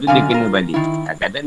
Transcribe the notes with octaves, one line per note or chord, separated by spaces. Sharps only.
F#2 D3 F5 G#5
F4 A#4
D#3 E4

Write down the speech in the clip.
tu dia kena balik Kadang